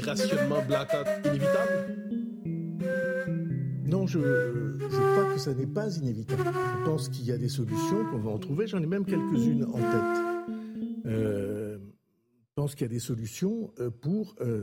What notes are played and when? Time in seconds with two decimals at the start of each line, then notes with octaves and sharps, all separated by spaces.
0.02 A3
0.09 G#3
0.15 G3
0.19 C5
0.24 G#3
0.29 C#5
0.36 D5
0.55 D#5
0.71 D#5
0.89 E5
1.06 G3 D#5
1.24 D5
1.41 F#3 C#5
1.65 G3
1.88 G#3
2.11 A#3
2.45 E3
2.81 F#3 C5
2.93 G3
3.04 F#3
3.27 E3
3.50 C3
3.85 C3
4.20 C3 B4
4.55 C#3
4.80 G#4
4.90 C#3 G4
5.59 D3
6.28 C#3 G4
6.37 F#4
6.44 F4
6.53 F#4
6.63 B2
6.98 C3
7.34 C#3
7.69 D#3 E4
8.39 F#3
9.07 G3 E4
9.35 A#3
9.42 A3
9.77 A3 F4
10.48 A3
10.75 A3
10.82 A#3
11.18 C4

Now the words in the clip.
rationnement, blackout, inévitable? Non, je, euh, je, crois que ça n'est pas inévitable. Je pense qu'il y a des solutions, qu'on va en trouver. J'en ai même quelques-unes en tête. Euh, je pense qu'il y a des solutions euh, pour